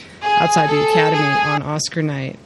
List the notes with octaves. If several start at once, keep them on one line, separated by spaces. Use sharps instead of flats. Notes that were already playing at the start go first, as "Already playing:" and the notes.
G#4
A4
G#4